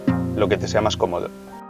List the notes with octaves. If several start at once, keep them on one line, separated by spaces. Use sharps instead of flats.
F2 A#2 F3 C4